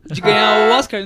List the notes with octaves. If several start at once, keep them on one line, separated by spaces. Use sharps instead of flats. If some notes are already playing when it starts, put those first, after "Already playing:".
E4 F#4 A4 B4 E5 F5